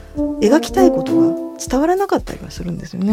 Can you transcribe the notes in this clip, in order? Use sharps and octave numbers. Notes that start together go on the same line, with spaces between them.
D4
A#3
C4
E4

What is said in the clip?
描きたいことが伝わらなかったりはするんですよね。